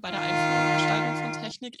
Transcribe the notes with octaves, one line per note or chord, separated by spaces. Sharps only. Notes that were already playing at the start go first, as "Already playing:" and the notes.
D#3 F4